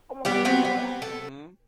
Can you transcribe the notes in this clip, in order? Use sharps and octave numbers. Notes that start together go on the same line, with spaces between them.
G3 B3 G4
F#3 B3 C4
B3
A4